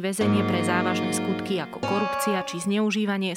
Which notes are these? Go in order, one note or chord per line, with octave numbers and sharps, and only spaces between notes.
G#2 F#3 A#3 F4
C#4 D5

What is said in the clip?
väzenie pre závažné skutky ako korupcia či zneužívanie